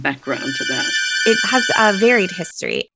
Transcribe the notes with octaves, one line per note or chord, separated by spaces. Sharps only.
F#6 G6 A6 D7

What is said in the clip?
background to that? It has a varied history.